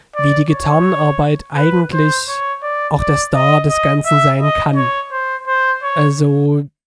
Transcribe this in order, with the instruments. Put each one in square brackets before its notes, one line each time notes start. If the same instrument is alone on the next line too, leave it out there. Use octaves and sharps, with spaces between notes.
[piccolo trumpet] D5
C#5
B4
C5
C#5
D5
D5
D#5
D#5
E5
D#5
C#5
C5
C5
C#5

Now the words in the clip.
wie die Gitarrenarbeit eigentlich auch der Star des Ganzen sein kann. Also